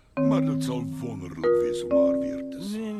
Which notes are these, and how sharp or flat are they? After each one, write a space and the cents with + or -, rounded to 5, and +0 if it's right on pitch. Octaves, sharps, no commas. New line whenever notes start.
D#3 +0 C4 +0 C#5 +0
F4 +25 A#4 +40 D#6 +0
C4 +40 D5 +0